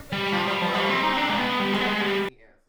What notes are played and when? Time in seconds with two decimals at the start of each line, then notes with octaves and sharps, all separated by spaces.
0.12 G3
0.33 F3
0.47 G3
0.61 F3
0.75 G3
0.89 C4
1.03 D#4
1.13 C4
1.17 D4
1.29 G#3
1.38 B3
1.59 G3
1.73 G#3
1.81 B3
1.87 G#3
2.01 G3